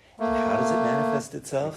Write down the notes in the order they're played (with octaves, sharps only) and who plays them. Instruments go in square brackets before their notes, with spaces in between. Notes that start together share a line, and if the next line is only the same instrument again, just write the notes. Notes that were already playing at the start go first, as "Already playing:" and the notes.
[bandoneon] A3 A#3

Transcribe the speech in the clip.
And how does it manifest Et itself?